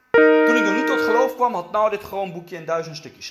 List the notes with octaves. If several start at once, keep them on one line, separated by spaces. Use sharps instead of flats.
D#4 A#4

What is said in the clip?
toen ik nog niet tot geloof kwam, had nou dit gewoon boekje in duizend stukjes